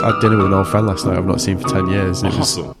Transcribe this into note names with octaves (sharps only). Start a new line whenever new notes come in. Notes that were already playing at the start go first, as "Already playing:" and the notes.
Already playing: D#3 G3 B3 D6 E6
D#6 F6
D6 E6
D#3 G3 B3 C#6 D#6
E2 C3 D#3 F#3
C3 D#3 F#3 C#6 D#6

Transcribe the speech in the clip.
I had dinner with an old friend last night I've not seen for ten years, and it was Awesome.